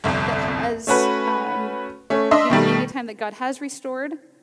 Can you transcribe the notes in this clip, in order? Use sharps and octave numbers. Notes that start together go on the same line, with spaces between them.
G1 C2 F2
A3 C#4 F#4 B4
A3 C#4
D4 D#5 E5 C6
B2 D#3 G3 A3